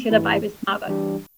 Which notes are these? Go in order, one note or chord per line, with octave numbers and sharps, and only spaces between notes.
G2 E3 A3 E4
E3 G3 D4 G4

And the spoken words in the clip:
hier dabei bist, Margot.